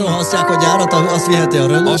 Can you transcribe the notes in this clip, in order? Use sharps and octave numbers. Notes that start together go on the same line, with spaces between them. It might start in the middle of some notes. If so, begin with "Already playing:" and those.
G2
F4
B5
D#3
C5
F3
C3
F#5